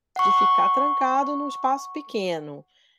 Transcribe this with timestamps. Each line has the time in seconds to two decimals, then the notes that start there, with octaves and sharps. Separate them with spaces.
0.16 F#5 C#6